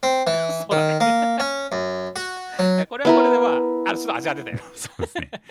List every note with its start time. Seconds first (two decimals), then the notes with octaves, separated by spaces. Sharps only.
0.03 C4
0.27 E3
0.71 D#3
1.00 A#3
1.40 C#4
1.72 F#2
2.16 F#4
2.59 F#3
3.05 B3 E4 A#4